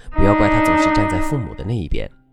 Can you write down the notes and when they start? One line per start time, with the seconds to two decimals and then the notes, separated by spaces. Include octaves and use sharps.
0.15 D4 D#4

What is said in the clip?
不要怪他总是站在父母的那一边，